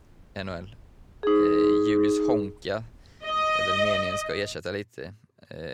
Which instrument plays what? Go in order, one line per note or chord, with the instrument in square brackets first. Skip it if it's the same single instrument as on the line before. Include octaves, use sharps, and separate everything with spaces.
[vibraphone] D#4 G#4
[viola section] D#5